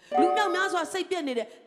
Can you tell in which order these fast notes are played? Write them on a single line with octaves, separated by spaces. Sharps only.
D5 F#5 G#4